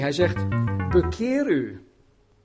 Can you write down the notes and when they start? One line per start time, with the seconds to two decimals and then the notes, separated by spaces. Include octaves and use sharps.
0.21 G2
0.36 G2
0.52 A#2
0.67 G2
0.80 F#2
0.91 E2
1.03 E2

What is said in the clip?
Hij zegt: Bekeer u.